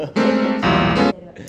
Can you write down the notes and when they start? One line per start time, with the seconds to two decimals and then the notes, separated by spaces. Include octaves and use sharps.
0.16 G#3 A3 C4 D4 A#4
0.63 B1 E2 A#2 G3 E4
0.96 G#3 B3 C#4 F4 A4